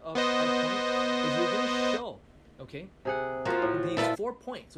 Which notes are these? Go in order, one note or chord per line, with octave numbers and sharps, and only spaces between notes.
B3 C5 D#5
C3 G#4 F#5
F3 A#3 F#4
A2
A#2 E4 F4 A4 B4